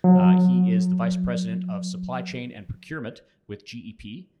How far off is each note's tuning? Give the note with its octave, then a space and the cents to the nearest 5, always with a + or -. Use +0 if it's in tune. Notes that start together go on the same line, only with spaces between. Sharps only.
F#3 -30